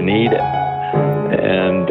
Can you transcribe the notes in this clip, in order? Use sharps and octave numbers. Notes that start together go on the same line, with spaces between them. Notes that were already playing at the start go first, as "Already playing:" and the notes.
Already playing: C#3 G#3
G#5
F#5
G#5
F#5
D3 G#3
C#5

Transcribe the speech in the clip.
need it, and